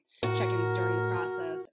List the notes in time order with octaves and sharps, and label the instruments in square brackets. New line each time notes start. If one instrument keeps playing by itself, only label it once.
[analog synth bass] A2 [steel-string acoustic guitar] F#4 [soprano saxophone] A#4